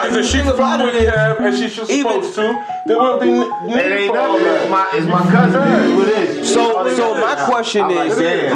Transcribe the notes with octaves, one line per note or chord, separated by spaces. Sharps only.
B3
D#2
A#3
D#2
D3
B3
G#6
G#5
F#5
D#4
D6
C#5
F4
C6
G#5
A4
E7
E4 A4 C#5
E3 F#3
A3 B3 D4 C6 A#6
A4 C#5 E5 G#5
A#3 D4 F#4 G#4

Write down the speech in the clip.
Because if she the thing fuck about with it is- Kev and she's supposed to, there wouldn't be n- need It ain't for all nothing. that. It's my, it's my cousin. It is what it is. So, All so my question I'm like, is, damn.